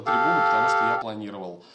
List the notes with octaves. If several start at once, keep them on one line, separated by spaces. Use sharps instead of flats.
G4 A4 F5